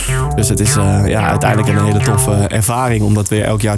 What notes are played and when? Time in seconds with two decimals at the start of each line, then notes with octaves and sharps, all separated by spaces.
0.08 C3
0.24 D3
0.40 C3
0.65 C3
0.71 D3
1.04 E3
1.19 E3
1.35 D3
1.46 B2
1.57 C3
1.68 D3
2.00 C3